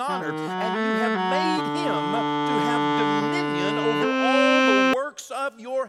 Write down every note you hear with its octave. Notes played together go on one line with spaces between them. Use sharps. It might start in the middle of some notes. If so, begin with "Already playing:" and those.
F#3
D#3
F#3
A3
F#3
D3
D3
C4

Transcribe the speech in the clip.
honor, and you have made him to have dominion over all the works of your